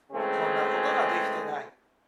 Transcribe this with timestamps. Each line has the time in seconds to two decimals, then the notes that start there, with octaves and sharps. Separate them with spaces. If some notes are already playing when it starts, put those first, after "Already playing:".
0.12 C#3 E3 G#3 A3 C4 G#4